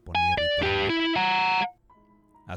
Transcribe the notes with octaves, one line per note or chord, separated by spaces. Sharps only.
G#5
D5
G4 B4
E4
F#5 A#5